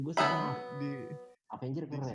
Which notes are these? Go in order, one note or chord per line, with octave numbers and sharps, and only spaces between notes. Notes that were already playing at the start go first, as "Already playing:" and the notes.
F#3 B3 G#4 E5 B5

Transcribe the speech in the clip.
gue sekarang ah, di Avenger keren.